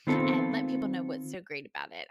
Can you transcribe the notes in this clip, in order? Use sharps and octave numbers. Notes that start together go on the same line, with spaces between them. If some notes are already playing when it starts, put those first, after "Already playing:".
D#3 B3 C4 F4 A4